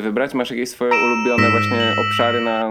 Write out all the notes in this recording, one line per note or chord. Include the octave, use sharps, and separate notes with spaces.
A#5 E6 D7 E7
G#2 E6 A#6 B6
F#7